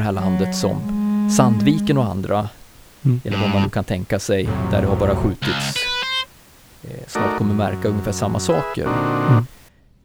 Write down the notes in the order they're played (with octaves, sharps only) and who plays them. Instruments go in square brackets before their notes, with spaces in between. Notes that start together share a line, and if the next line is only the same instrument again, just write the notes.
[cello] F#3
G#3
[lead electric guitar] G2
[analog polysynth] C2 F2 A2 C3 F#3
[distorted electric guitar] C#2
B4
C5
[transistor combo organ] A3 D#4 F#4 A#4 D5
F#2
G#4 B4 E5
A#2 D3 C4 D4 D#4 F#4